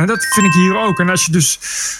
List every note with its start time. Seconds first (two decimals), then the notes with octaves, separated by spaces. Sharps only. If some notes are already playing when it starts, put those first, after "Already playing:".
0.15 G6
0.23 A#6
0.32 C6
0.41 E7